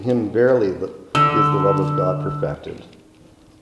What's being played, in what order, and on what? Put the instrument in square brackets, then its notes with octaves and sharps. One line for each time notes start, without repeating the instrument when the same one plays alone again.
[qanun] D3 [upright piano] E6